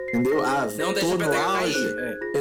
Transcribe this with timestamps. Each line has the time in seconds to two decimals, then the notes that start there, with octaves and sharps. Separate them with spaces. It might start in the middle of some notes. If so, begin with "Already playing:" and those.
Already playing: F#4 C5 A#6
0.08 C7
0.32 D#4 G#4 C5 A#6
0.79 F4 G#4 C5 A#6
1.27 F4 A#4 C#5 F#6
1.74 D#4 G#4 C5 F#6
1.98 G#6
2.21 F4 G#4 A#6